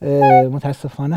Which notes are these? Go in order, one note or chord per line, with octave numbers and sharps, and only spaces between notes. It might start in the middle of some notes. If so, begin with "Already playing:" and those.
G#5
F#5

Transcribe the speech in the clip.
متاسفانه